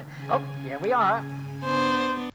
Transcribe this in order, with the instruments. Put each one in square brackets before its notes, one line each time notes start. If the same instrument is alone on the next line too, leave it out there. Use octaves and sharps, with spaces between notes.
[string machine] C#3 G#5
[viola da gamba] B3 D4 [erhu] C5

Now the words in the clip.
oh, here we are.